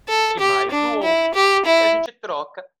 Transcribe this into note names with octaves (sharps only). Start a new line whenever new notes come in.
A4
G4
D4
E4
G4
E4